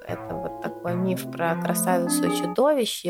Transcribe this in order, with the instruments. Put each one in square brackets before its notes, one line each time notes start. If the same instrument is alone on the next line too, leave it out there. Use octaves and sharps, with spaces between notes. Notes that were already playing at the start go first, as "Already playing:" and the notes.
Already playing: [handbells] B4
[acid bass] A2 [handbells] F5
[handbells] G#5
F4
B4
[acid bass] B2 [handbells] A3
[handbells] C4
[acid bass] C3
[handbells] F4
[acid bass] F3 [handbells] B4
[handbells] A3
C4
D4
G#4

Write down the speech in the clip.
Это вот такой миф про красавицу и чудовище.